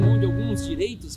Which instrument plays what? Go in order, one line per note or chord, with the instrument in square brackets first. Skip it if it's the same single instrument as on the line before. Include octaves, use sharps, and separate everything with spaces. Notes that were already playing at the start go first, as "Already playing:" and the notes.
Already playing: [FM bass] A#2 [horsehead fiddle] C#4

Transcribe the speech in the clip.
mão de alguns direitos